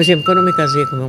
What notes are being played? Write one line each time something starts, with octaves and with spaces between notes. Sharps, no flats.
F7
E6